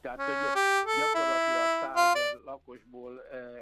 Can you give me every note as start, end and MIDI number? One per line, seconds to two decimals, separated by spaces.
0.18 0.51 61
0.55 0.81 67
0.86 1.11 69
1.15 1.89 64
1.96 2.14 65
2.15 2.30 74